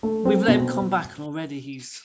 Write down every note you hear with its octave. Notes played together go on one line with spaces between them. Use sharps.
A3
C4
B2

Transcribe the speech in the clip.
We've let him come back, and already he's